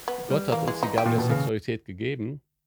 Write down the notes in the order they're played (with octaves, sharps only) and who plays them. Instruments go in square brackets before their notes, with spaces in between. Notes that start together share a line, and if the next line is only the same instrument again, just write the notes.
[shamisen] B3
[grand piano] G3
[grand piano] E3 [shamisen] A#3
[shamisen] G#3
D#4
G4
[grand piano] A#2
B2
C#3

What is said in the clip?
Gott hat uns die Gabe der Sexualität gegeben,